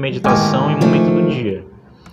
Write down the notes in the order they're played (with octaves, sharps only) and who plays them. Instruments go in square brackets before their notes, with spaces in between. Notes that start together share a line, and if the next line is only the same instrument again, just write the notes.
[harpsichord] A1 D#2 [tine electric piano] G#3 G#5 D6
[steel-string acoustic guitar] D#3 A3 [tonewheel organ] F3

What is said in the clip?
meditação em um momento do dia.